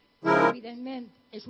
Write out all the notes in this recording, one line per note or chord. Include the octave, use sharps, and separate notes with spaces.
C#3 F3 G#3 E4 A#4